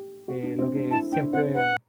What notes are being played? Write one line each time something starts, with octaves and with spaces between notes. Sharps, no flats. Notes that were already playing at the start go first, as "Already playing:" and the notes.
Already playing: G4
F#4
D4
C4
D4
E4 A5
D4 G5
C4 F#5
B4 F#5